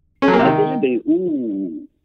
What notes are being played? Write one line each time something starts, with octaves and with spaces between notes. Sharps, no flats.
C#4
F#3
A#3
C3
D#3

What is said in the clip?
É, veja bem, o,